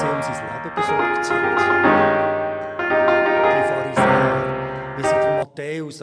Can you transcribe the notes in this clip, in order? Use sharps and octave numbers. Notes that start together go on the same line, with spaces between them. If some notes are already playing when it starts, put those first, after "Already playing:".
Already playing: D#2 D#3 A#3 C#4 D#4
G#4
A#4
F4 G#4
F4 G#4
G4 A#4
F4 G#4
F4
G2 D#3 G#3 C#4 D#4 G4
F4
D#4 G4
F4
D#4 G4
A#4
F4 G#4
C#2 C3 G3 A#3 C#4
D#4 G4